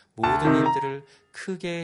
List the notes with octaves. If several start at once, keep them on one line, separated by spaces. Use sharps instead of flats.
D2 A5
C3 D#3
A#5